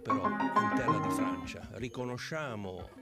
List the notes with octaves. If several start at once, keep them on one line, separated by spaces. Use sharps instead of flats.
C4 C#6
G#3 C6
C4 A#5
G#3 C6
C4
D#3 C6
F#2
C4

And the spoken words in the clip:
però in terra di Francia, riconosciamo